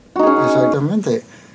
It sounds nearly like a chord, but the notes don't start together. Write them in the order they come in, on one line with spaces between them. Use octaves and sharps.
F#4 D#4 G#4 C#4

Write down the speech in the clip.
Exactamente.